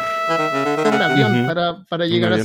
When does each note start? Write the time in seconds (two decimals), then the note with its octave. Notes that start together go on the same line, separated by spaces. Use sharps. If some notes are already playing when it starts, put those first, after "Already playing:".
Already playing: E5
0.29 E3
0.38 D#3
0.53 C#3
0.65 D3
0.77 D#3
0.84 D3
0.91 C#3 F#5
1.09 C3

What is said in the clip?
O sea, un avión para, para llegar avión.